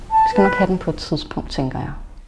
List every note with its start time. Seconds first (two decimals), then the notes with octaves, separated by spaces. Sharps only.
0.11 A5
0.34 B4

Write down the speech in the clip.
Vi skal nok have den på et tidspunkt, tænker jeg.